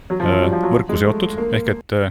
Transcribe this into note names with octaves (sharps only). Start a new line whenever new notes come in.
F#3
F3
F#3
G3
F3
F#3
G#3
A3
A#3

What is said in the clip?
võrku seotud, ehk et